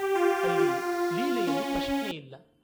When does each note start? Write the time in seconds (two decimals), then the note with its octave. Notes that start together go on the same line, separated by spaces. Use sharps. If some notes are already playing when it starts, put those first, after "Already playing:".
Already playing: G4
0.15 F4
0.59 F4
1.47 C#4